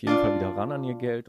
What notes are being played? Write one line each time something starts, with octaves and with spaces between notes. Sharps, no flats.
D4 F4 D5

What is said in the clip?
jeden Fall wieder wieder ran an ihr Geld